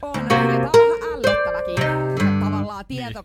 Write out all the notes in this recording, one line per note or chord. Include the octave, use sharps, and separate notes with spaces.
D2
C3 A#3 F#4
A#4
C5 D5
C3 D#4
G2 D3